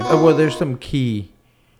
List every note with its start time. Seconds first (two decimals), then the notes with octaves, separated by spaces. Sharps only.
0.01 F#4
0.05 B3
0.09 F4
0.13 D#4